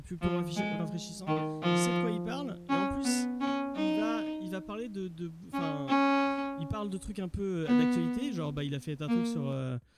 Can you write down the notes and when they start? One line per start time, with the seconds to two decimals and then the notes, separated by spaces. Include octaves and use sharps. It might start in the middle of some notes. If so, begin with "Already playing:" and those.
0.22 F3
0.56 G#3
1.27 D#3
1.62 F3
2.69 C#4
3.04 B3
3.40 C#4
3.75 D#4
5.53 C#4
5.88 C#4
7.65 B3
9.08 A#3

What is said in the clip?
plutôt rafraîchi- rafraîchissant. Il sait de quoi il parle et en plus il va il va parler de de enfin il parle de trucs un peu euh, d'actualité. Genre bah il a fait un truc sur euh,